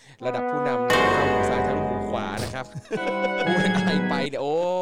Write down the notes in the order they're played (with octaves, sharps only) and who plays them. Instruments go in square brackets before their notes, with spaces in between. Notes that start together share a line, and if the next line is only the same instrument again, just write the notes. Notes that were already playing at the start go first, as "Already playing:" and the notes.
[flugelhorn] B3
[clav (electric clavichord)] G1 F#2 [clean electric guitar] G#3 [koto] F#4 C5
[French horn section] G3 D4 C5 [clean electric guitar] E4 [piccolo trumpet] F#5
[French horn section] A2 D#3 [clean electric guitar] F#3 G3 G#4 [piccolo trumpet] G#6
[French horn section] D#3 B3 [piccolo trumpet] B4